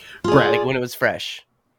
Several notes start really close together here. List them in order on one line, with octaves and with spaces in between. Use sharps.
F4 G#4 D5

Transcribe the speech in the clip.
Brett. like when it was fresh?